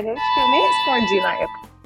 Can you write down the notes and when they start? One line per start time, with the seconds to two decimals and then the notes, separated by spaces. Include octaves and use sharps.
0.18 A5 B5